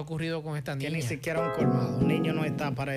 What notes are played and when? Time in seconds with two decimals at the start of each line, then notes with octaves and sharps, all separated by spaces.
1.37 G#4 C5 E5
1.60 C#3 F#3 A#3 B3 F#4
2.01 E3 F#3 A#3 C#4 G#4